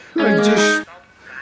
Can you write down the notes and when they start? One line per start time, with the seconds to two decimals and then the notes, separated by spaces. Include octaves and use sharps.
0.20 G#3 C#4
0.38 A#3
0.57 D#4